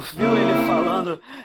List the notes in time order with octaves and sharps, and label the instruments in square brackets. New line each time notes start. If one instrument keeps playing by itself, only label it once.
[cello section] C#3 A#3 C4 E4